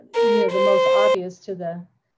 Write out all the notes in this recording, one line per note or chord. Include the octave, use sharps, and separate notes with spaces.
A#4
C5